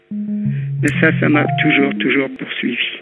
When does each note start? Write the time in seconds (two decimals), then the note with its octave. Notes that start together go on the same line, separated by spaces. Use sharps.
0.11 G#3
0.28 G#3
0.45 C#3
0.62 C#3
0.79 C3
0.95 F3
1.12 C3
1.29 C3
1.34 G5
1.46 D#3 F5
1.63 D#4
1.80 G#3
1.97 D#4
2.13 C4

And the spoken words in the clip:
Mais ça, ça m'a toujours, toujours poursuivi.